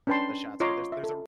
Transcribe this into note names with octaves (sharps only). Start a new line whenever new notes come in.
C#4 D4 B4 G5 A5 C6
F4 C#5 D#5 A#5 C6 D6
E5
A4